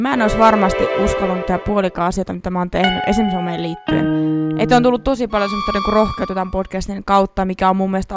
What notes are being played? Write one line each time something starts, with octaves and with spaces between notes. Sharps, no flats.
E4 G4 A4 C5 D5 E5
G#4 F#5
D#3 D#4
C#6 D6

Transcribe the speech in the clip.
mä en olisi varmasti uskaltanut tehdä puolikaan asioita, mitä mä oon tehnyt, esimerkiksi someen liittyen. Että on tullut tosi paljon semmoista niinku rohkeutta tämän podcastin kautta, mikä on mun mielestä